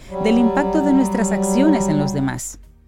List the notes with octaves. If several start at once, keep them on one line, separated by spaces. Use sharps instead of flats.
F#3 G3